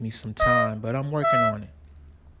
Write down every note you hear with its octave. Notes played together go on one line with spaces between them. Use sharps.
D#5
E5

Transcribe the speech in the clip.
me some time, but I'm working on it.